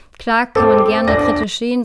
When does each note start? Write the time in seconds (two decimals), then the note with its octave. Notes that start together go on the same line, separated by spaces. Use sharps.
0.56 C4 A4 D6
1.08 D4 A#6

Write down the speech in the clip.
Klar, kann man gerne kritisch sehen.